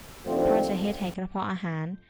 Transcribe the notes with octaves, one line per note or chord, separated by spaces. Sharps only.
D#2 D3 F3 A3 C4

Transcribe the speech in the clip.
เพราะจะเฮ็ดให้กระเพาะอาหาร